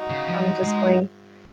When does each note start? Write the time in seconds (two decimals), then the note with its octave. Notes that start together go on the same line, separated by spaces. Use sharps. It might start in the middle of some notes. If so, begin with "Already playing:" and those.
Already playing: D#4 F#4
0.10 C#3
0.28 F3
0.64 G#3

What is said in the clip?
I'm just going